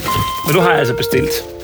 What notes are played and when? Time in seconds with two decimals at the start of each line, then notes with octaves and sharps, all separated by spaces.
0.08 C6
0.61 A#4